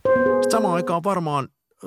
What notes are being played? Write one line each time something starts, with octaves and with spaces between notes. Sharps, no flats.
C5
B3
G#4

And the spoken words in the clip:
Sitten samaan aikaan varmaan